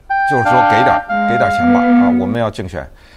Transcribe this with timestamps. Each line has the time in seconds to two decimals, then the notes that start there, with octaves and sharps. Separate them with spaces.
0.10 G5
0.45 D4 F5 G5
1.09 G#3 F5
1.63 B3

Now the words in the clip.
就是说给点给点钱吧啊，我们要竞选。